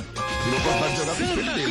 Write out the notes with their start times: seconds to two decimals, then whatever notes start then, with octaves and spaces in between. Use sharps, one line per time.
0.18 C5 G#5 D6
0.65 F#3 F4 F5